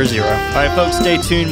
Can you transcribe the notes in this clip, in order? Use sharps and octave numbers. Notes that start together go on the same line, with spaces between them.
G4
F4